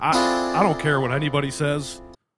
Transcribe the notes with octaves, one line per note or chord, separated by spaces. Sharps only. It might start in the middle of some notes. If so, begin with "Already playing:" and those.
C4 D4 E4 F4 G#4 A4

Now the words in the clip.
I I don't care what anybody says,